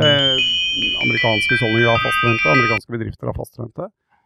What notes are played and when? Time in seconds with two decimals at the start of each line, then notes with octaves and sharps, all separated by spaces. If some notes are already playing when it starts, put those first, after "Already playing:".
0.02 F#7
0.19 G7
0.38 D#7
0.82 D#7
1.01 D7
1.17 B6
1.49 G6
1.79 G6
1.95 D#6
2.27 D#7
2.39 D7
2.54 B6